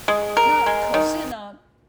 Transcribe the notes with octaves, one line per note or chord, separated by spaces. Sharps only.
G#3
A#4
G#3
D#3